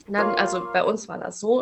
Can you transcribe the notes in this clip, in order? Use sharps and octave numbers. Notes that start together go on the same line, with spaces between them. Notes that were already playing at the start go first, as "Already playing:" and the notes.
A#3 F4 C#5 F5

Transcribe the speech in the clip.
Und dann, also bei uns war das so.